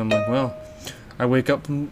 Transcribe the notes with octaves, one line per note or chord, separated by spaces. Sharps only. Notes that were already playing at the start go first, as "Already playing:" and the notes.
D#5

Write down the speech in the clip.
I'm like, well, I wake up